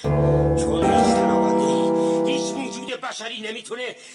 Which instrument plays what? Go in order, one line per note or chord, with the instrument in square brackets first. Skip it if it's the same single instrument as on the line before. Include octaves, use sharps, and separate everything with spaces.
[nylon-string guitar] D2 [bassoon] E3
[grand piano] G3 A#3 [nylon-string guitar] D#4 [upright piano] F5 G5 E6